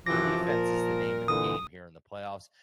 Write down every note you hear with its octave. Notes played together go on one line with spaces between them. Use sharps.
F#2 C3 E3 F3 D6 A#6
A#2 A#4
A#2 D3 E3 D#6